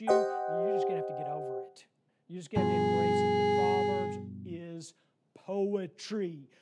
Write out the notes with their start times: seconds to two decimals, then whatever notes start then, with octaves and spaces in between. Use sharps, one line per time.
0.07 G4 C5 D#5 F#5 G5
2.56 G2 B2 F3 G#4